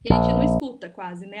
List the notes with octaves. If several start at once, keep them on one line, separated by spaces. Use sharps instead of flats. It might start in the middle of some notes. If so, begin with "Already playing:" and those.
A#1